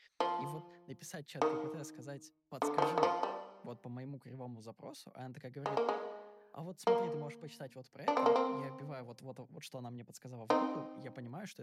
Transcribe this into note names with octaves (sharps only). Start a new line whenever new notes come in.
F3
D#3
D3
F3
D#3
D#3
F3
G3
G#3
A#3
G#3
A#3
D4
C4
A#3
C4
C4 D#4